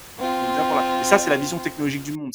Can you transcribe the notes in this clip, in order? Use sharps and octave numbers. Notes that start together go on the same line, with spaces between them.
C4 F4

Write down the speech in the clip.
Voilà. Déjà pour la... Et ça, c'est la vision technologique du monde.